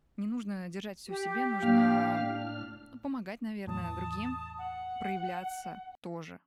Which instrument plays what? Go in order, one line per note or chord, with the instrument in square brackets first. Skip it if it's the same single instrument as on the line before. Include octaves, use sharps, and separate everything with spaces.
[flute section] G4
[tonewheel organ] A2 D4 F6 [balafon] A#3 [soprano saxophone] F5
[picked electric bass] E2 A2 [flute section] A5 D#6
[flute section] F#5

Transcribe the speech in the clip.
не нужно держать все в себе, нужно помогать, наверное, другим проявляться, тоже.